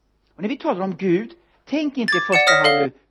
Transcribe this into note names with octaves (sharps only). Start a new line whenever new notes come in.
D6 G#6 A6
D5 F#5 C#7 E7
C#5 D#6 F6 A#6 B6
A4 F5 G7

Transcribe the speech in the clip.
Och när vi talar om Gud tänk inte i första hand nu